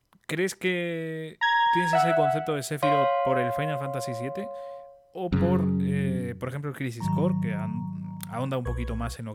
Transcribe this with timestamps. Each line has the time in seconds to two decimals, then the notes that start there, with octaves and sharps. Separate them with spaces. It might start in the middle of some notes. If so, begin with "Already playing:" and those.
1.41 A#5 G#6
1.93 E5 F#5
2.83 C#5 F5 C6
5.32 F#2 C#3
7.00 G#2 D#3 F#3 A#5
8.65 B1 B4 C#6 G#6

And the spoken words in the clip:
¿Crees que tienes ese concepto de Sephiroth por el Final Fantasy VII? ¿O por, eh, por ejemplo, el Crisis Core, que ahonda un poquito más en lo